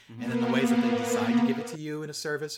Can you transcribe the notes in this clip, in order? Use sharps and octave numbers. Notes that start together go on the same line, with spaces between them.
A#3 B3